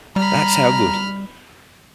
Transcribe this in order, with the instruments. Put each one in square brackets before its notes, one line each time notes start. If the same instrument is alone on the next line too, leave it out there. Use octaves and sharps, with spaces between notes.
[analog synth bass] G3 [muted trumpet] A#5 [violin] B5 F6